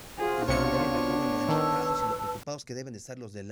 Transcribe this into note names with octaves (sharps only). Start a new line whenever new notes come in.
F4 F#4 G#4 C5
B1 C3 B3 D4 C#5 C#7
D#3 B4 A5 E6